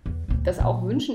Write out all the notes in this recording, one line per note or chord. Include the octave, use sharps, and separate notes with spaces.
E2
D#1 D2
A#2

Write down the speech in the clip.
das auch wünschen.